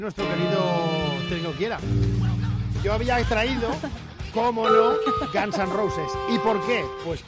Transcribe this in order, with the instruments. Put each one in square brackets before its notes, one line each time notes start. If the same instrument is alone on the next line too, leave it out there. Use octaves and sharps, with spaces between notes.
[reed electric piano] D3 D#3 C#4 [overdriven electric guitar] F3 [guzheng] G#3 A#4 [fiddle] D5 E5
[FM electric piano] A#1 G2
[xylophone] A4 D#6 E6 [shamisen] B4 G5
[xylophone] D#6
[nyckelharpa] G4 C5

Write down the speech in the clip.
nuestro querido técnico quiera. Yo había traído, cómo no, Guns N' Roses. ¿Y por qué? Pues